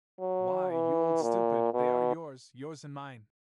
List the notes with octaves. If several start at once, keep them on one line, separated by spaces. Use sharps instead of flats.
F#3
E3
A#2
B2